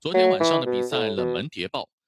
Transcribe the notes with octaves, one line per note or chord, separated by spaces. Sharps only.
F#3
E3
B2
A2
B2